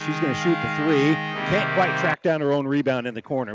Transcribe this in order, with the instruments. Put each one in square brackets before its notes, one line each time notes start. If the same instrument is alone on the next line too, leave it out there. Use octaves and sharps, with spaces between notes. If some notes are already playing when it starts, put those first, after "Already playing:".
Already playing: [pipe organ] D#3 G#3 D#4
F5
D#5
C3 D#3 G3 A#3
C5